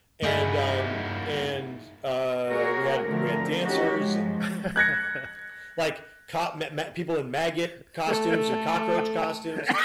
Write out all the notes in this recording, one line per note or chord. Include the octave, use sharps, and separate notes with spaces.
G2 A#3 D#4 E4 F#4 G#4
A#3 F#4 G#4 A#4 C#5
D3 F3 A3 C4 A#4
C#4 D#4 F#4 G4 C#5
F3 G#3
F#6 G#6 A#6 C#7
A3 A4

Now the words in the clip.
and um, and uh, we had we had dancers and like co- ma- ma- people in maggot costumes and cockroach costumes.